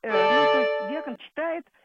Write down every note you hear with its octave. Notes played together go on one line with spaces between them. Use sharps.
A4 D5